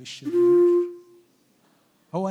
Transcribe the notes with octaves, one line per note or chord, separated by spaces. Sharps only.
D4
F4